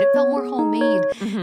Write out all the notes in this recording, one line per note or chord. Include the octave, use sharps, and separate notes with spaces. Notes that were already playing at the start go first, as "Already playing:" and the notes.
Already playing: C#5
B3
G#4
D#4
C#5